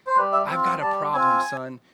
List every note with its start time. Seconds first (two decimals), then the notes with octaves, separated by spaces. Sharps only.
0.07 C5
0.16 G3 B4
0.32 E5
0.49 C4 F4
0.65 F#5
0.81 G3 A5
1.13 C4 F4 G#5